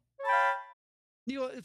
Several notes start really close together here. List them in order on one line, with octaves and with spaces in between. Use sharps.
C#5 A5 B5 G5 F5